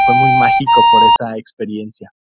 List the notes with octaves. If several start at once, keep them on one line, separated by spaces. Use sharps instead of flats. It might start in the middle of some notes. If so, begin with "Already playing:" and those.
Already playing: G5
A#5